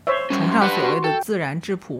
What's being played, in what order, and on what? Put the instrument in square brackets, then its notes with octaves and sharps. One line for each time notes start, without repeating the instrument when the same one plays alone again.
[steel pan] C5 C#5 E5
[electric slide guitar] G3 C#4
[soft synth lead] C6
[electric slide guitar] G4 B4 D5 [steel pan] F#5
[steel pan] F#4
[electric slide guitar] A4 [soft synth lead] G5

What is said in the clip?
崇尚所谓的自然质朴。